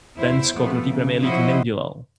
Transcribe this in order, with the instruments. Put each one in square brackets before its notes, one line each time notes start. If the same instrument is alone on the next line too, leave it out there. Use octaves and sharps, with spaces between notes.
[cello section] E2 E4 C5
C3 F3 A3 B3
C#3
F3 F#3 E4 F#4 C5 D#5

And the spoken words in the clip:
ten skok do té Premier League neudělal.